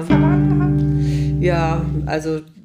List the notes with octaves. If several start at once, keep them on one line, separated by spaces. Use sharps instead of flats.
C2 D3 G3 D4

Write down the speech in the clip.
Töpferladen gehabt? Ja, also